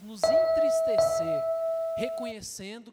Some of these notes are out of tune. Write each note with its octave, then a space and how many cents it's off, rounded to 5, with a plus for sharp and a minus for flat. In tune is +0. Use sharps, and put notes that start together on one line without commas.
E5 -25
E5 -10